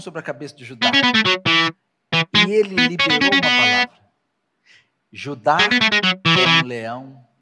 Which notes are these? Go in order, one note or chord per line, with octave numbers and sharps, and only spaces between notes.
B3
C#4
B3
A3
F#3
E3
E3
G#3
B3
C#4
B3
C#4
C#4
B3
G#3
B3
A3
G#3
F#3
E3
F#3
E3